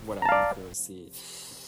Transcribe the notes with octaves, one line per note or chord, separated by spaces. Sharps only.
D5 F5 A5 A#5